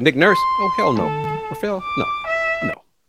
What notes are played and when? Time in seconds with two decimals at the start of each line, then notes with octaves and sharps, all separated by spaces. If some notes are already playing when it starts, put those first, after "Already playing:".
0.24 C6
0.99 A4
1.82 D6
2.27 E5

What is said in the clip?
Nick Nurse, oh hell no. Rafael, no. No.